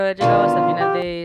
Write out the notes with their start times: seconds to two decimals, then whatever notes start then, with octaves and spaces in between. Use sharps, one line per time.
0.21 B2 D3 D#3 F4
0.80 G4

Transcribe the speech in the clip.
haber llegado hasta el final de